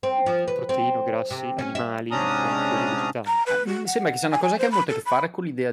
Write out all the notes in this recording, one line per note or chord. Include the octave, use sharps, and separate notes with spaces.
C4
F3
B4
C4
C3
C#4
E5
G#2 C3 C#4 D4 A#5 D#6
A#5
B4
F#4
F#5
G#5
G#5
C5
B5
A4
B5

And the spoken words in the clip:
proteine o grassi animali con quelli vegetali. Ah, mi sembra che sia una cosa che ha molto a che fare con l'idea